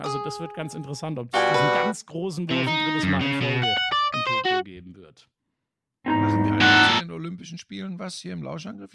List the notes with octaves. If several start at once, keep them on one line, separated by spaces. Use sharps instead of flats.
G#4 D#6
B2 G3 F4 F#4 G5 G#5
B4
C3
D#4
F#2
C#3
B2
F#5
F#5
D5
D#5
C5
F#4
E2 G#2 C4 D#4 A#5
A#2 A4 F#5